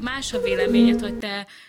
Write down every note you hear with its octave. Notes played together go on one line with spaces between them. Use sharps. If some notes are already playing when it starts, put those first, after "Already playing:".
B4
A#4
B4
G#4
A#3